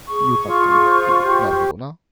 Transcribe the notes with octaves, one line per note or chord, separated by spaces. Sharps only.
G#4 C#6
F4
C5
G4